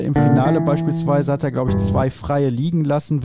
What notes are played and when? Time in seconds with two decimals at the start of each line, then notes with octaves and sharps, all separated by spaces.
0.16 A#2 D3
0.45 E3
1.68 E1 G2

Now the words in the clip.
Im Finale beispielsweise hat er, glaube ich, zwei Freie liegen lassen.